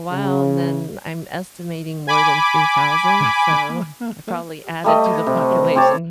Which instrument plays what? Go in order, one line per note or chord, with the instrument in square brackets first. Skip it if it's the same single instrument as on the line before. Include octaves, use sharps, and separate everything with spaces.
[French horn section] C#3
[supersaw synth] G#5 B5 D6
[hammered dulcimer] G3 A3 D#5
C3
C4 G4 C#5 A5